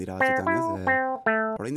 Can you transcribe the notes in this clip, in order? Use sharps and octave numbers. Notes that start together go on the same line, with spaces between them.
C4
E4
C4
A3